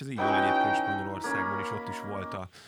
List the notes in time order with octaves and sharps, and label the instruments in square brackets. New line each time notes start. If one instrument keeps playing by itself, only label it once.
[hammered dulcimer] E3 D#4 F#4 [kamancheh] C#4 G5
[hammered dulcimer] A#3 C#4 [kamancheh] B5